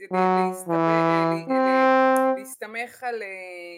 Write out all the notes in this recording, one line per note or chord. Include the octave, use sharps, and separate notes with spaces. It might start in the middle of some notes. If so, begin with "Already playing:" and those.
F#3
E3
C4